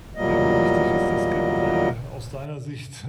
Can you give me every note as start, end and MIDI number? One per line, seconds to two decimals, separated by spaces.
0.16 1.89 40
0.16 1.89 46
0.16 1.89 54
0.16 1.89 55
0.16 1.89 58
0.16 1.89 75